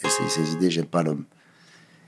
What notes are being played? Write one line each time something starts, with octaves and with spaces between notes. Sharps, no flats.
G#4 C5 C#5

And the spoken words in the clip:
Et ses, idées, j'aime pas l'homme.